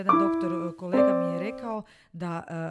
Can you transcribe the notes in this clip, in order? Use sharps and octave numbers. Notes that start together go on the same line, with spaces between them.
E4 D6
C4 D5